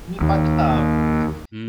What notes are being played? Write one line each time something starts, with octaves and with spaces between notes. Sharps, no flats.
D#2